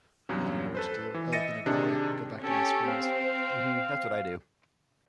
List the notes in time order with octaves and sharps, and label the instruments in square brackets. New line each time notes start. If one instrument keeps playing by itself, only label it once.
[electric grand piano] E2 G2 F#3 C#4
A4 B4 C5
E3
D#5 E5 A6 A#6 C#7 D#7
C3 D#3 D4 G#4
[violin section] C#4 G4 [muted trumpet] A4
[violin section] C4 [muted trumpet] F5